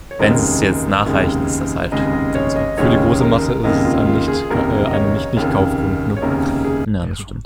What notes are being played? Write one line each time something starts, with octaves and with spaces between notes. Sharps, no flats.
C#5
F1 D#2 C#3 G#3 A#4
F1 D#2 C#3 G#3
F1 D#2 C#3 G#3 D#5
D#5
C#5
D#5
F1 D#2 C#3 G#3 C#5
A#4
F1 D#2 C#3 A#3 D#5
F4
F4
G#4
F1 D#2 C#3 A#3 A#4
D#5
C#5
F1 D#2 C#3 A#3
C#5
F1 D#2 C#3 A#3 A#4
G#4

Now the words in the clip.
wenn sie es jetzt nachreichen, ist das halt dann so. Für die große Masse ist es ein nicht äh, ein nicht nicht Kaufgrund, ne? Ja, das stimmt.